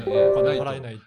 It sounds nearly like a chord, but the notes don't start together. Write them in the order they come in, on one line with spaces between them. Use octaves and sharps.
G4 C5 D5